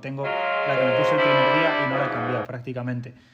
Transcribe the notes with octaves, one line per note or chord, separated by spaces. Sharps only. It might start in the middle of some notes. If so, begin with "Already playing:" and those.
F#3 G#3 F4
C5
G3 D4 E4
G#2 B2 F3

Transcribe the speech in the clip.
Tengo la que me puse el primer día y no la he cambiado prácticamente.